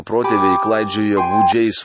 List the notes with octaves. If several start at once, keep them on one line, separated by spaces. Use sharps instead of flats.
G4 G#5 B5 D6
G5 G#5 C6